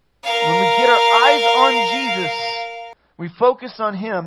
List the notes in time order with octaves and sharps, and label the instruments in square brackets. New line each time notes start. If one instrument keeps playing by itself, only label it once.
[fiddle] A#4 F5